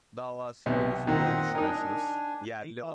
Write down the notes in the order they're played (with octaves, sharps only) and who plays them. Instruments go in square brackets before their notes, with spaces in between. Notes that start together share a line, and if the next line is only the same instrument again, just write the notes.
[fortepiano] B1 C3 B3
[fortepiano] A#2 D#3 [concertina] C4 D#5 F#5
[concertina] D4 G#5 [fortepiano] D#4 A#4